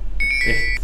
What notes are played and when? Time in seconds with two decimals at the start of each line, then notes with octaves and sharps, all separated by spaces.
0.20 C#7
0.31 D7
0.41 B6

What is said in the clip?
Echt,